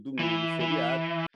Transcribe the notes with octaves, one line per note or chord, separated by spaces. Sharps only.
E3
E3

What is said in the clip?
domingo e feriado,